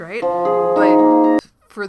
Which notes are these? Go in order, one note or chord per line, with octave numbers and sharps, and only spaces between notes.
F3
G#4
D#4
A#3
A#5